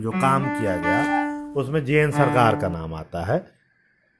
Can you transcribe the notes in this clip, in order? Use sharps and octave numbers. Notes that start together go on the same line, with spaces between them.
F#3
D4
D4
D3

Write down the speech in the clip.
जो काम किया गया, उसमें जैन सरकार का नाम आता है।